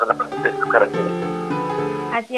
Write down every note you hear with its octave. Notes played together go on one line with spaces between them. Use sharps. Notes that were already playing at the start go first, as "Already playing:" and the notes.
D2
G4
D3 G#4
G4
D2 G#4
F3 A4
D2 A4
D3 B4
G#4
D2 A4